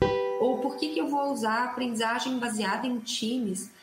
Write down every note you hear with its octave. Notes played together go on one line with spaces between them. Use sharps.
G4 B4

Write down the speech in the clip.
Ou por que, que eu vou usar aprendizagem baseada em times?